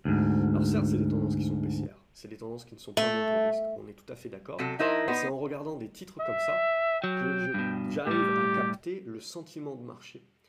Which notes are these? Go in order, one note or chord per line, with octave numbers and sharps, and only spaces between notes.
D2 G#2
A3
C3 F#3 A4
F3 D#4 E4 A#4 C5
B3 D#4 C5
E5
F#3 G5
G2 B2
A2 G3 G4